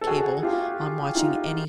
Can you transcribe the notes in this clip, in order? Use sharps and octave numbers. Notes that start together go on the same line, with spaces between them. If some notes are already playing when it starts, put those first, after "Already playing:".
A4
F#4 G#4
F4 G4
D#4 F4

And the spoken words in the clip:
cable on watching any